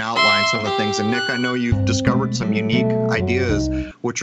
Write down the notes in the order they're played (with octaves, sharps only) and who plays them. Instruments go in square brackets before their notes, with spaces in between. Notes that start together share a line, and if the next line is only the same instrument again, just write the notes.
[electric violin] E5 C6
G4
F#6
[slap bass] G2 [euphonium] C4
[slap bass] B2 G#3 A3
[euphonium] A2 [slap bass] F#3 G3
[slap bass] B2 F#3 G3 [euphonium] A3
[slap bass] F#2 [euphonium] F#3
[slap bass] C2 [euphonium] D#4